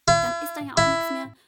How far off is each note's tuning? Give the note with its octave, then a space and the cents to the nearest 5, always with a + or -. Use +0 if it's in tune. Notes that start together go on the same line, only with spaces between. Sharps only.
E4 +45
E4 +10